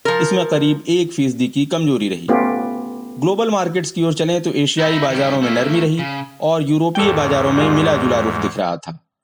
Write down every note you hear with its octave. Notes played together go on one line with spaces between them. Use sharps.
F3 A#4
A3 B3 C#4 F4 G4
D#4 E4
D#3 G3
A3 A#3
C#3
E2 G#2 A4 G5
G3 G#3 F4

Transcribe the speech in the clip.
इसमें करीब एक फ़ीसदी की कमज़ोरी रही। ग्लोबल मार्केट्स की ओर चले तो एशियाई बाजारों में नरमी रही और यूरोपीय बाजारों में मिला जुला रुख दिख रहा था।